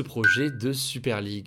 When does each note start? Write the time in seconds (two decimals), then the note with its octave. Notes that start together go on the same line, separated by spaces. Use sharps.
0.24 F#6 G6